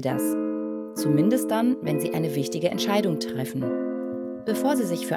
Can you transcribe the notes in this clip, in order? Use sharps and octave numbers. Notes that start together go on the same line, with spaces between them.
A3 D#4 A4 C5
A3 D#4 A4 C5
A#3 F4 A4 C5
A#3 F4 A4 C5
A3 C4 F4 C5 D#5
A3 C4 F4 C5 D#5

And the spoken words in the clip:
das? Zumindest dann, wenn Sie eine wichtige Entscheidung treffen. Bevor Sie sich für